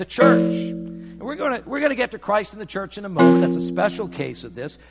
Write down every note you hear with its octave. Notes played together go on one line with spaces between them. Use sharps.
F3 A3 E4 A#4 D5
F3 C4 F4 A#4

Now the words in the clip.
the church. And we're going, to, we're going to get to Christ and the church in a moment. That's a special case of this.